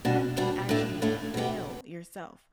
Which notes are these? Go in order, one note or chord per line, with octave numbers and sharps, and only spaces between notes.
B2 G3 D4
B2 G3 D4
A2 A3 D4
A2 A3 D4
B2 B3 G4